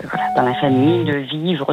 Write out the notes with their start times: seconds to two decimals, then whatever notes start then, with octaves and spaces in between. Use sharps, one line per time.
0.14 G#3 F#5
0.33 G#3
0.51 G#3
0.69 A#2
0.87 F3 A#4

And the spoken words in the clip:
voilà, dans la famille, de vivre